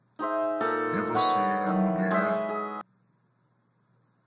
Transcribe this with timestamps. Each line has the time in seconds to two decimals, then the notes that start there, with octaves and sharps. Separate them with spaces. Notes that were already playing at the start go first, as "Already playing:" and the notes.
0.19 D#4 G#4 C5 E5
0.61 A#2 D#4 A4 A5
1.15 B4 C#5 D#5 F#5
1.66 D#3 E3
2.11 G#3 G#4 D#5 E5
2.49 G#4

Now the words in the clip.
É você a mulher